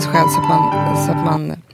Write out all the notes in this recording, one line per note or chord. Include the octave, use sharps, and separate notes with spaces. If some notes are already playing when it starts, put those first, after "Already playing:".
Already playing: D3 G3 C6
B5
B5
A5
D3 G3 G5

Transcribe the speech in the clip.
sig själv så att man, så att man